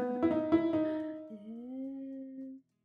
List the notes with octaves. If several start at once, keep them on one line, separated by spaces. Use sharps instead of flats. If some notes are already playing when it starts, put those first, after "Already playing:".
Already playing: B3
E4
D#4
E4
D#4